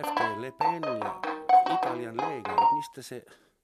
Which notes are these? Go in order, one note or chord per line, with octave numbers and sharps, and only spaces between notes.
D4
E4
A5
D#5
F#3
D#3
F#5
F#4
E3
G#4
G#3
A#5